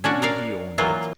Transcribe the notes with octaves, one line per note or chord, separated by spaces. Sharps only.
C#4 D4 F#4
A#4 D5 F5
E3 F#3 A#3 F4